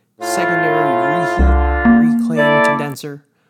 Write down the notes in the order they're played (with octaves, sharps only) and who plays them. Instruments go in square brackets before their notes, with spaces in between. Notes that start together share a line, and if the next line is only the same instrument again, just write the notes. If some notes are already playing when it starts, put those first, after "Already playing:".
[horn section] A2 F4
[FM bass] C2 [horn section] D3 F4
[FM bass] A#3
[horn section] E4 A4 D5